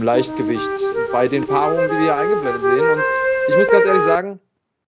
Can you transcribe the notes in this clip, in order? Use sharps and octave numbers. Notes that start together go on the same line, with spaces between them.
D#4
D#4
G4
G4
A#4
G4
D#4
G4
G#4
C5
G#4
G#4
G4
G4
A#4
C5
C5
A#4
G#4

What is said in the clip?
Leichtgewicht bei den Paarungen, die wir hier eingeblendet sehen. Und ich muss ganz ehrlich sagen,